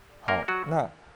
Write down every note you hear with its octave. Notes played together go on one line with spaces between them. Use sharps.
A#3 A#4
F#3 F#4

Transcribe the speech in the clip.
好，那